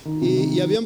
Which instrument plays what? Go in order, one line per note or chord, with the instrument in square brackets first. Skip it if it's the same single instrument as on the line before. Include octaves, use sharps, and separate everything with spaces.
[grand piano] D#3
C3
D#3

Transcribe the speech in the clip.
y, habían